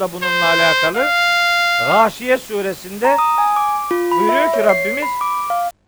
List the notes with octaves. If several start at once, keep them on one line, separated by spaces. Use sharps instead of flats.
C5
F5
A#5
D#6
G#5
D6
F4
B5
E5
C#5
C7
B5
D6
F5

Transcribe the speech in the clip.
da bununla alakalı. Gâşiye suresinde buyuruyor ki Rabbimiz